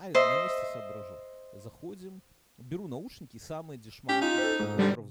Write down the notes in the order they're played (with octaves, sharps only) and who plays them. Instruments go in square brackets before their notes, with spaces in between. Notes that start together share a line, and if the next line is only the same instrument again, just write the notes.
[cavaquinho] C5 D#5 E5
[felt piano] C#4 [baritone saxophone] G4
[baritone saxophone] D#4 [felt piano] F4
[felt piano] A4 C5
G#2
[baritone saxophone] D3 [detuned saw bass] G3